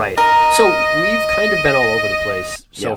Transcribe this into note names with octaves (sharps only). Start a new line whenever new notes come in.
A#4 D#5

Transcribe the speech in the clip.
Right. So we've kind of been all over the place so Yeah.